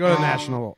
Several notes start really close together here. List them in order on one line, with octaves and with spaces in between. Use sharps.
F#3 D3 F#4